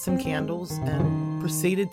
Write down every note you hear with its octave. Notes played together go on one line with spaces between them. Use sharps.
C4
C4
G#3
D#3
C3
C#3
F3
D#3